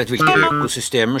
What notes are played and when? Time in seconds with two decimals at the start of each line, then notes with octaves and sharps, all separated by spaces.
0.20 D#3
0.27 F#4
0.35 D#3
0.43 E4
0.51 D3